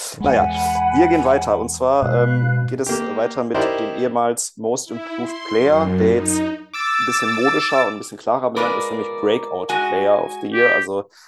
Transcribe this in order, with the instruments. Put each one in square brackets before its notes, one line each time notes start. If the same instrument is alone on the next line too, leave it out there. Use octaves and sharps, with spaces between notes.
[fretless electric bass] E2 G#3 [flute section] F#5 G#5 B5
[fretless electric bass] G#2 [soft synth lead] B2 [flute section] B4 F5 F#6
[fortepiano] A#3 G4
D#4 E4 G4 A#4 C5 D5
[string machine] E4
C6
F#2
D#4
[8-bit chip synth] D6 E6 A6
[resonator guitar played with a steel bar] G#3 F4 B4 [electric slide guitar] A#4 D5
[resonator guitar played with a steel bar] G#3 F#4 [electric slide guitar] G#5
[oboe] G4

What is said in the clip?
Naja, wir gehen weiter. Und zwar ähm, geht es weiter mit dem ehemals Most Improved Player, der jetzt ein bisschen modischer und ein bisschen klarer benannt ist, nämlich Breakout Player of the Year. Also